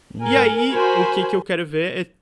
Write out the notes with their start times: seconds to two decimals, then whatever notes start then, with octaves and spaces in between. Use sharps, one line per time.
0.21 A#4 G#5
0.71 F#4 A#4 C5 G#5 B5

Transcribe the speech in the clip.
E aí, o que que eu quero ver é.